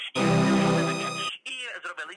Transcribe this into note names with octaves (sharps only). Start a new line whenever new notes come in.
C3 E3 G3 D#6